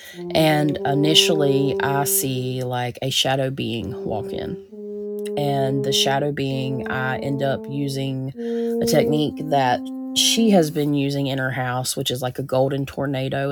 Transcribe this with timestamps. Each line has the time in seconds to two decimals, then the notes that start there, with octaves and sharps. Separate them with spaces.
0.15 F3
0.46 F#3
0.76 G3
3.79 G3
4.71 G#3
6.52 A3
8.35 A#3
9.25 C4